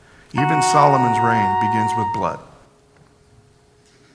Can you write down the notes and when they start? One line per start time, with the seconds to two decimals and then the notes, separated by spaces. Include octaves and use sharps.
0.38 F#4 A#5